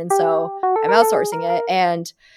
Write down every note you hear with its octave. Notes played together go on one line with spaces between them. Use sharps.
G4
F#4
A4
A#4
A4
G#4
A#4
A#4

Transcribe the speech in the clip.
And so I'm outsourcing it. And